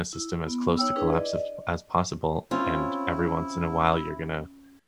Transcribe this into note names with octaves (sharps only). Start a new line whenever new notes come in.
E4
B3
D#4 C#5 G5 E6
D4 E4 G#4 B4
D5 D#5
C4 C#4 E4 F4